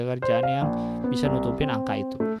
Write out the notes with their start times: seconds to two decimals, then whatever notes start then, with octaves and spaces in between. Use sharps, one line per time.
0.22 C5
0.43 F5
0.62 A#1
1.04 B3
1.25 C2
1.61 C4
2.20 A3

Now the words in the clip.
kerjaan yang bisa nutupin angka itu.